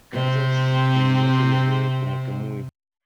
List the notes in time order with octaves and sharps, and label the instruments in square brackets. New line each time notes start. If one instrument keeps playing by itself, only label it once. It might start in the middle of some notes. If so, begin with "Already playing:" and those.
[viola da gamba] C3 C4